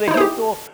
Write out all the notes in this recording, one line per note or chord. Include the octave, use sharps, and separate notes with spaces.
D#4 E4 G4 G#4 C5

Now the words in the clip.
de Egipto,